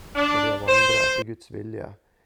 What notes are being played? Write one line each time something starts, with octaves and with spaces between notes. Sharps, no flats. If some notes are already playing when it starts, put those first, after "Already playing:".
D4
C5